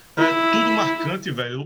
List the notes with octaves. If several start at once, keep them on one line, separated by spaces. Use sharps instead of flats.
E4